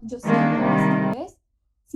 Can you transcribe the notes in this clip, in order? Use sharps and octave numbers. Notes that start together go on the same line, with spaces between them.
D#3 G3 G#3 A#3 D4
C3 D#3 G3